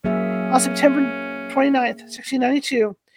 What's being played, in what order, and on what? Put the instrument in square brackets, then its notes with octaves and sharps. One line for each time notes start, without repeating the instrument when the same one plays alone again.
[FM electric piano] F#3 [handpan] A#3 G#4 E5 [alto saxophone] C#4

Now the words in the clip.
On September 29, 1692,